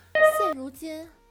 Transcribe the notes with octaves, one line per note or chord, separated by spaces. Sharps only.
D#5